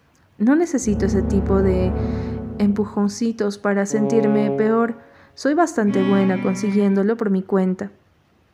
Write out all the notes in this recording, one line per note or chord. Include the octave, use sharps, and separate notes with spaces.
G#1 D2 A2 F#3 A3 B3
C#3
B2 C#4
G3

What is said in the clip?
No necesito ese tipo de empujoncitos para sentirme peor, soy bastante buena consiguiéndolo por mi cuenta.